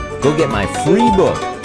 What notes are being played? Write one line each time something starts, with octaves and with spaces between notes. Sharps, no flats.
A#3
C#3
C#4
F#4
G3
A5
F5
D#3
F#4